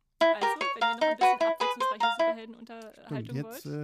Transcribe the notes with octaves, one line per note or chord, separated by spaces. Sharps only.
E4
G4 A#4
C#5
F5 A#5
D#4
F#4 B4
E4
G#4 B4
C5
F5 A#5
E4